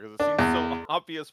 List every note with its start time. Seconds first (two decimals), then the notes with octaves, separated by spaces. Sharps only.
0.20 D4
0.39 E2